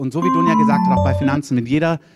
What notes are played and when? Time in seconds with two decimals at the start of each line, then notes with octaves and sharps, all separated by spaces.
0.22 C4 C6
0.47 A3 B5
0.72 F#3 A5
0.97 F#2 D5
1.22 C4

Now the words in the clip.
Und so wie Dunja gesagt hat, auch bei Finanzen, wenn jeder